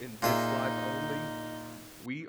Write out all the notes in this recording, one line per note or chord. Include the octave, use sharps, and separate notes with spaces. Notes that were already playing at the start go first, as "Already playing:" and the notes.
A#2 D#4 G#4 E5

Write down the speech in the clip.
in this life only, we